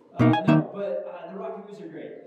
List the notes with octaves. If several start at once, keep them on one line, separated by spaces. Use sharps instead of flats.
B2 A#3 D#4
G#5
D#3 A#3 D#4 E5